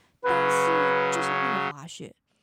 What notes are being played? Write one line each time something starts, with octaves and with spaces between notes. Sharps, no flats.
C#3 F#3 B4